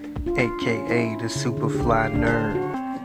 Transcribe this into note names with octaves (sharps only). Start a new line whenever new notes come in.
F4
C#4
E4
C#3
D3
G4
F5
D4
F#4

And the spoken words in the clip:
aka the Superfly Nerd.